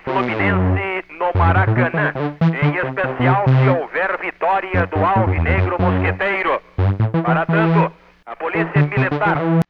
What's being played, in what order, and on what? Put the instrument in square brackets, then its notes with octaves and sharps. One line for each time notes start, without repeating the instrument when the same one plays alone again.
[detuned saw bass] C3
B2
A2
G2
F#2
F#2
E2
F#2
G2
A2
B2
E3
D3
C3
D3
E3
D3
C3
C3
B2
C3
C3
F#2
G2
A2
F#2
E2
E2
F#2
F#2
F#2
G2
A2
E3
E3
E3
E3
D3
C3
D3
E3
D3
E3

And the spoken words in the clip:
Fluminense no Maracanã. Em especial se houver vitória do Alvinegro Mosqueteiro. Para tanto, a Polícia Militar